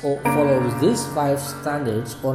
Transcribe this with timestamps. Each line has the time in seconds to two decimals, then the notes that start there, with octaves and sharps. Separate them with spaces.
0.25 F#1 A#3 D4 A#5 D7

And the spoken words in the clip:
or follows these five standards or